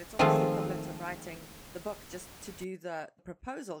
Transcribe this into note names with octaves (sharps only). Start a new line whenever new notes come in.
D#3 F3 G#3 A3 C4 F4